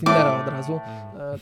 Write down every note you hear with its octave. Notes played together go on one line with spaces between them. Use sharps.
A2 A3 D6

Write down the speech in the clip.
Tindera od razu, Mm.